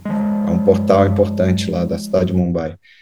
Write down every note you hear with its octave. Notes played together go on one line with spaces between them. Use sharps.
F3 G#3